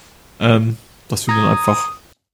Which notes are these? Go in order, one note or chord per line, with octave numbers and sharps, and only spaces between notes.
A#5 D#6 G#6